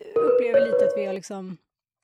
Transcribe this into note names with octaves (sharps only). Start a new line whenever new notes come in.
A#4
B4
C#5
B4
C#5